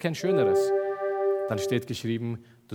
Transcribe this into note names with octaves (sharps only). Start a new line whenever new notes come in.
G4 D5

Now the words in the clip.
kein schöneres, dann steht geschrieben, du